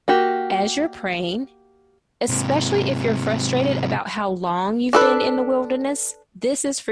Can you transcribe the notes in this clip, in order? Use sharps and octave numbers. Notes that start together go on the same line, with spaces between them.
A#3 F#4 G4
G#2 C3
D4 A4 B4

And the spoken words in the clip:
As you're praying, especially if you're frustrated about how long you've been in the wilderness, this is for